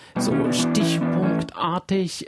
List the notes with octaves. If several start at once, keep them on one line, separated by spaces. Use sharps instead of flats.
B2 G3 B3
A3 C#4
B2
B3 D4
E3 B3 D4
E3 C#4 E4
E3 B3 D4
E3 A3 C#4